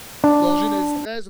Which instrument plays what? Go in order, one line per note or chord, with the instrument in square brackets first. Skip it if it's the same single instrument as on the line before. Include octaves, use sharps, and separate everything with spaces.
[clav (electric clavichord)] D4